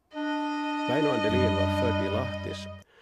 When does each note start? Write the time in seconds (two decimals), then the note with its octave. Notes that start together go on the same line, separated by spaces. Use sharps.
0.15 D4 D#5
1.29 F#2 G3